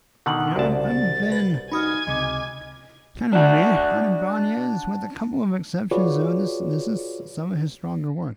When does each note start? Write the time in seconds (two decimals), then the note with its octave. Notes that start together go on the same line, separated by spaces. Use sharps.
0.26 B2 D3 D#3 F#5 F#7
0.56 C2 C#3 F#4 D5 A5
0.88 A6
1.32 B4
1.72 D#4 F#4 D#5 G#5 B5 D#6 F6 G#6
2.07 C#2 C3 D#5 D6
3.33 D4 F#4
5.91 F4 F#4 G#4 B4 C#5 D5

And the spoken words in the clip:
you know, I've, been kind of meh on Ibanez, with a couple of exceptions. Though this this is some of his stronger work.